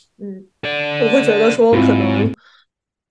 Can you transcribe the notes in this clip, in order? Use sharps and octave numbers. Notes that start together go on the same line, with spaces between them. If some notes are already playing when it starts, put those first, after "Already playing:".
A4 D5
G#2 C4 E4 F4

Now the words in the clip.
嗯，我会觉得说可能。